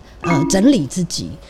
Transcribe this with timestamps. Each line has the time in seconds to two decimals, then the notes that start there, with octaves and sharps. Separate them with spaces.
0.24 F4
0.27 E4
0.30 C#4